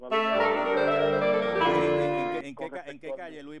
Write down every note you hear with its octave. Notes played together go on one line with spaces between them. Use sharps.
A3 E5
G2 D5
A#4
A4
G2 D4
A#4
D3 C5
E5
G3 A#4
C5
A#3 D5
A4
F2 A#4
G4
E4
D3 F4